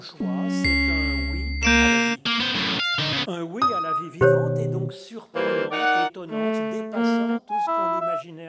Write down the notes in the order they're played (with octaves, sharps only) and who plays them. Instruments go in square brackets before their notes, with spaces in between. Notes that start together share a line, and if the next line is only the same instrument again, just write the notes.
[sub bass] F#3 [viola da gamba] C#4
[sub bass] C#2 [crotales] C7
[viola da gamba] A#3 [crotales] G6 D7 E7
[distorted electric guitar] A#3
B3 C5
F#2 A2
F5
D3 D#4
C#3 B3
[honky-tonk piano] D#6
[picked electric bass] B2 D#3 [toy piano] G4 C5 C#5
[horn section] E3 G3 A#3 F4 A#4 C5
D#4 A#4 D5 F#5
[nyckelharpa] A3
A#3
[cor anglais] G#5
E4
E5